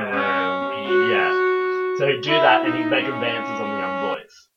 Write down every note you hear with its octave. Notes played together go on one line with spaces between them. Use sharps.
C#4
F#4
E4
D#4
C#4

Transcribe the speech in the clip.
Yeah. room. Weird. Yeah. So he'd do that, and he'd make advances on the young boys.